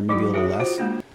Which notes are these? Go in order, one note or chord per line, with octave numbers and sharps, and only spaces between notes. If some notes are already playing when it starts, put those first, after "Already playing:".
F#3 D#4 E4 F#4
F#4 G#4 C#5 E5
F4 F#4 C5
G#3 A#3 D4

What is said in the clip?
maybe a little less.